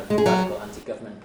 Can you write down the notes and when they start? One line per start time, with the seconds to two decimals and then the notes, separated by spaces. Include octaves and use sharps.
0.10 G#3
0.18 G#4
0.26 F#3